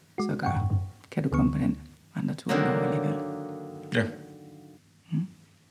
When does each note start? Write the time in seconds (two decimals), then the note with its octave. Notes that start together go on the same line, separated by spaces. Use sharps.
0.18 G#3 F#4
0.43 F#5 G5 C#6
1.32 D2 D3 B3 C#6
2.49 D3 D#3 F#3 A#3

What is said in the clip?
så gøre? Kan du komme på den andre tur i Norge alligevel? Ja. Mm.